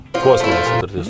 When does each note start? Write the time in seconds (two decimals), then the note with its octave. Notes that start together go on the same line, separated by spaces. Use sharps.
0.14 F3 F4
0.40 A3 E4
0.52 F4
0.66 A#2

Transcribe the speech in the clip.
kosminės sutartys.